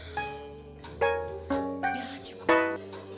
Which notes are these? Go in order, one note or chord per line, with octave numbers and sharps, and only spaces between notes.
G#5
A#4 C#5 G#5
C#4
F#5 G5
E4 B4 D#5 A5 C#6